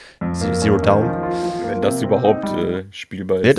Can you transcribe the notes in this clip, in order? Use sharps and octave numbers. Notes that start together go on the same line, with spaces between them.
F2
A#3
C#4
D#3
F3
F4
F3
A#3
C3
C4
D#4
G3